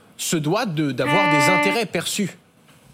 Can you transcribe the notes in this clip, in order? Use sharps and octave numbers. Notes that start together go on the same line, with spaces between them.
D4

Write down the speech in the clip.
se doit d'avoir des intérêts perçus